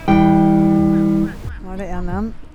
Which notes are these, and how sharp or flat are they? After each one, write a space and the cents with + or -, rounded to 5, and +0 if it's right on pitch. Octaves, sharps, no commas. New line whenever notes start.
E3 -25 G3 +25 G5 +0